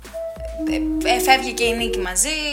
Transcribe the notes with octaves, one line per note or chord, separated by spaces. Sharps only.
E5
D#4
F#4
A#4
F#4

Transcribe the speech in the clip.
ε, ε, φεύγει και η νίκη μαζί,